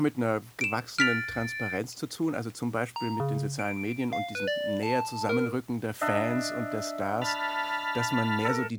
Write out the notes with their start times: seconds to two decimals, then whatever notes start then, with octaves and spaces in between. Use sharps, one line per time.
0.61 D7 E7
0.98 F6 A6 B6 D7 F7
2.96 A#5
3.20 C#3
3.59 D7
4.13 F5
4.35 B4
4.47 D5
4.83 A5
5.29 A#4
6.01 D4 D#5 E5
7.22 A5 B5 F6
8.45 A4 A#4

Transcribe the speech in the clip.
mit einer gewachsenen Transparenz zu tun? Also zum Beispiel mit den sozialen Medien und diesem näher Zusammenrücken der Fans und der Stars, dass man mehr so die